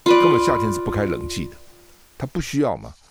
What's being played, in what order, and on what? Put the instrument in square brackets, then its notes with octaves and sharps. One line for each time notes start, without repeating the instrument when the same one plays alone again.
[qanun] F4 B4 D5